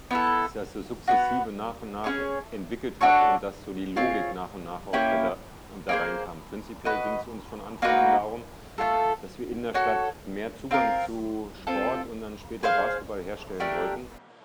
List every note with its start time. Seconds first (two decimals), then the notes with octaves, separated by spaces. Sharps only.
0.11 B3 E4 A4
1.08 B3 D4 F#4
2.04 C#4 F4 G#4 C#5
3.01 D4 F#4 A4 C#5
3.96 C4 F4 G#4 C#5
4.93 A#3 C#4 E4 G4
5.89 A#3 D#4 G#4 C5
6.85 F#4 B4 D#5
7.82 A#3 D#4 F#4 B4
8.78 A3 D4 F4 A4
9.74 F#4 A4 C#5
10.71 C4 F4 A#4
11.67 C4 F4 A4
12.63 G#4 C5 F5
13.60 A3 D4 G4 A#4